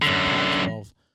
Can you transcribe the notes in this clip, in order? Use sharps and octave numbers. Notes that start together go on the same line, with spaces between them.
F#2 D3